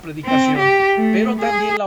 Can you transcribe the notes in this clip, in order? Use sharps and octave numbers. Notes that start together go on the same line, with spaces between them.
C4
G4
A3
G#4